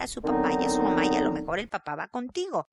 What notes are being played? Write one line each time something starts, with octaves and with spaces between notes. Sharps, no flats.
D3 D#3 F#3 B3 C4 D#4